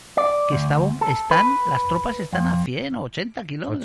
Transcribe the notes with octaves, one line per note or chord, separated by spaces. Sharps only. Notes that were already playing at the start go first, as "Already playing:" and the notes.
D5
D2
A4
B4
F2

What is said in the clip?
Que está, están, las tropas están a 100 o 80 kilómetros.